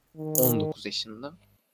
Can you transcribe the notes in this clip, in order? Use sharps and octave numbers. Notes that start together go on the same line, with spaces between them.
D#3